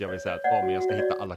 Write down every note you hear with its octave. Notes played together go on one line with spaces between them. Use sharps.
C#5
C#5
C#5 D5 F#5
F#4
F#4
C#5
F#4 D5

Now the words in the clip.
jag vill säga att oh, men jag ska hitta alla